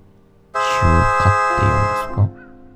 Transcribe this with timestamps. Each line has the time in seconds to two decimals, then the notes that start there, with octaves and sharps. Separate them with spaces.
0.55 G#4 C5 E5